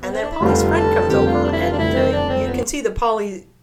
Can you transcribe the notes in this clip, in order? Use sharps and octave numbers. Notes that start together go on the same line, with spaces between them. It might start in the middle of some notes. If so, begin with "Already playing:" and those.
B3
C4
D4
E4
F1 F2 D3 G3 F4
A4
F1 F2 D3 G3 G4
F4
D4
E4
F4
D4
F1 F2 D3 G3 E4
C4
D4
C4
B3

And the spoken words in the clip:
and then Polly's friend comes over, and uh, you can see the Polly